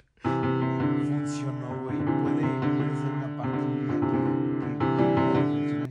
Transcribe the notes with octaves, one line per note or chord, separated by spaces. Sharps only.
C3 E3
C3
C3
D3
C3
D3
D3
C3 E3
D3
C3
D3
D3
C3
D3
D3 F3
C3 E3
C3 E3
D3
D3
C3 E3
E3 G3
C3
D3